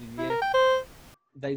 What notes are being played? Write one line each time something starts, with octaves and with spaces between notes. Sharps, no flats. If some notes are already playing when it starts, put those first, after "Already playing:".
E4
A#4
G5
C5